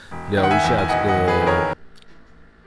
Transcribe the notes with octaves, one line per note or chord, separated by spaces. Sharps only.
E1
D#3
F#5
E5 G#5
E2
G#5
E1 D#5 F#5
D#5 F#5
E1
G#4 B4
D#3
A#4 C#5